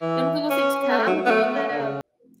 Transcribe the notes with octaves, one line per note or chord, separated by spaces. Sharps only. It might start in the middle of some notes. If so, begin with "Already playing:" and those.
Already playing: E3
C#4
C#4
B3
A3
F#3
B3
A3
C#4
D3
C#3